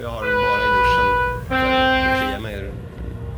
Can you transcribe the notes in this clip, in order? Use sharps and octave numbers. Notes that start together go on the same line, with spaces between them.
B4
C4